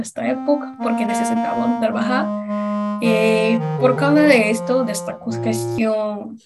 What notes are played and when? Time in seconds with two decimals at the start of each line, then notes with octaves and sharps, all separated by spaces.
0.24 C4
0.79 A#3
1.08 A#3
1.35 A#3
1.91 G#3
2.47 G#3
3.04 F3
3.59 D#3
3.78 C#3
3.97 D#3
4.15 F3
4.25 F#3
4.36 F3
5.27 A#2